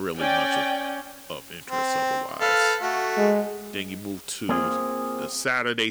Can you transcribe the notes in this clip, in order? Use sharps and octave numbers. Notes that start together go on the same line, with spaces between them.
C#4 D5 G5
C4
A4 B4 F5
A3 F#4
G#3
A#3 C4 F4 G#4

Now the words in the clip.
really much of, of interest otherwise. Then you move to the Saturday